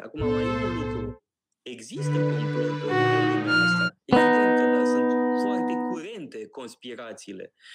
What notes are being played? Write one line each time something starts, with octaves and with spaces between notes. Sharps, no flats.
B1 A2 B3 A4 C5
D3 B4
A#2 D#4 F#4
F3 F6
B3 D#4